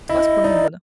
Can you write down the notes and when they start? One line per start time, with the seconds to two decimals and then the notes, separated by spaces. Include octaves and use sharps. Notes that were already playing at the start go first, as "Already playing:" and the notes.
0.09 E4 D#5
0.44 D#4 D5